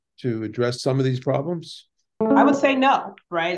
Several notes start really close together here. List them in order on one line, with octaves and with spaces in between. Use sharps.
A3 A4 C#4